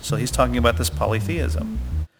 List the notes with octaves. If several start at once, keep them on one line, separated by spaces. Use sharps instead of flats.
D3
A#1
D#2
E2
D2
G#2
G2
D#2
A3
B1
D#2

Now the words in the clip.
So he's talking about this polytheism.